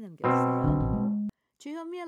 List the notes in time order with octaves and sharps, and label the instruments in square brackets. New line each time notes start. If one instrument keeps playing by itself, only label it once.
[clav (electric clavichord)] B2 C4
[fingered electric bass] B1 D3
A1
G#3